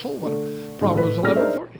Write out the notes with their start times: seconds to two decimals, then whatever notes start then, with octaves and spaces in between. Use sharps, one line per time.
0.23 D3 A3
0.81 G#2 D3 F#3 A3
0.95 A2 B4
1.23 A#2 A3 C#4 G#4 F6 A#6
1.36 D4 D#4 G#4 A#4 C5 E5